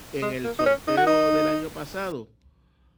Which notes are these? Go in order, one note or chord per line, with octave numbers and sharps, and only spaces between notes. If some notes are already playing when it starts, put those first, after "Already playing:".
G#3
A#3
D#4
C#4
D#4
F#4
D#4